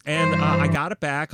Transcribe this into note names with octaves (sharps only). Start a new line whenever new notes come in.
G2 E3 C5